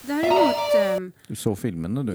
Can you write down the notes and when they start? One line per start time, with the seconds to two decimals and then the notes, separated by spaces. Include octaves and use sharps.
0.24 E5
0.30 A#5
0.37 D5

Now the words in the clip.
Däremot, ehm, Du såg filmerna du?